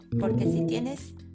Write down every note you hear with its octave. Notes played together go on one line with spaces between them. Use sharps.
A#2
A3
B2
E3